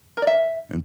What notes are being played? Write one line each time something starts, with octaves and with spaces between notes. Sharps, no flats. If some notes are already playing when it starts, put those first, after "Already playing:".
A#4
D5
E5